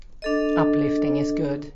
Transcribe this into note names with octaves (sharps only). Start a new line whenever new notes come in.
D4 A4 D#5